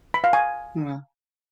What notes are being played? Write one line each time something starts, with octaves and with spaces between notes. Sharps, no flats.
B5
F5
G#5